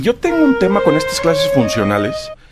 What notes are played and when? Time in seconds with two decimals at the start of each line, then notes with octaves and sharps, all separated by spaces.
0.27 A#4
0.72 C5
1.16 C#5
1.62 D#5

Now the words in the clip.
yo tengo un tema con estas clases funcionales,